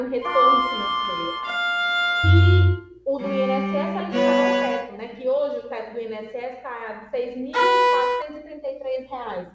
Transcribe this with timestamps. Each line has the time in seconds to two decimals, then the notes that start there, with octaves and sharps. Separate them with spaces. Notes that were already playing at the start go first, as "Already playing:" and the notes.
0.25 D4 F4 C6 D6
1.45 F5
2.23 F#2
3.20 G3
4.12 B3 B4 C#5
7.54 B4